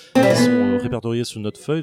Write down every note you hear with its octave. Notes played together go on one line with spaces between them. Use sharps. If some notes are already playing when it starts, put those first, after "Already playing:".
C4
G3
E3
B3